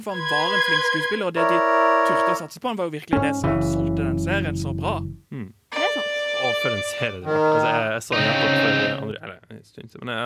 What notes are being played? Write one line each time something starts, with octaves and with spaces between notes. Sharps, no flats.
B4 C6 G#6
E4 A#4 C#5 D5
G#2 C#4
F#1 C#3 E3
D5
D#3
C#3 C4 D#4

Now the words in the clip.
på, for han var en flink skuespiller, og det at de turte å satse på han, var jo virkelig det som solgte den serien så bra. Mm. Det er sant. Og for en serie det ble. Altså, jeg, jeg så den nettopp for eh, andre Eller en stund siden, men jeg